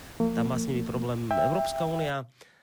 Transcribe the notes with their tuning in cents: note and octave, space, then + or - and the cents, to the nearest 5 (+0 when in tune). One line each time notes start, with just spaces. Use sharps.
F3 -20 A#3 -40
E5 +0 G5 +25